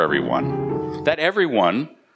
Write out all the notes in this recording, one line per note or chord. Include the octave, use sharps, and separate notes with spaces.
C#2 C3 F3
E2 C#3 F3 G#4
G4
G#4
F#2 D#3 F#3 A4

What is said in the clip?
everyone. That everyone